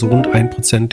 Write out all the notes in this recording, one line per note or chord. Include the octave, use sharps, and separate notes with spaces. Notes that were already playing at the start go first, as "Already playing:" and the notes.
B3
F5
D#4
F#4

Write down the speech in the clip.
so rund ein Prozent